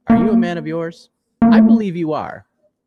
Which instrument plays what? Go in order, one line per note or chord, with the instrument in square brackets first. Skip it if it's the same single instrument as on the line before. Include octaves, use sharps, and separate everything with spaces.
[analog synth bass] A#3
A#3
A3